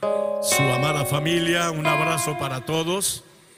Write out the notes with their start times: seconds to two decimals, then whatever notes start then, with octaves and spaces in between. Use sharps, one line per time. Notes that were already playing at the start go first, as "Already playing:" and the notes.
0.02 G#3 C#5 D5
0.52 C4 F#4
1.85 E4 F4